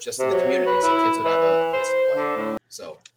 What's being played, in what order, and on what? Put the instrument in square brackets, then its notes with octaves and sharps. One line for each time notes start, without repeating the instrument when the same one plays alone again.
[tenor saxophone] C3
F#3
B4
E4
E3
C5
D3
A2